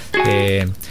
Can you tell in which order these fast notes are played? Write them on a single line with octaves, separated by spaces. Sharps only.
G#4 F#4 G#5